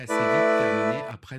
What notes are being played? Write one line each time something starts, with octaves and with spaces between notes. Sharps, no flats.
A3 E4 B4 D5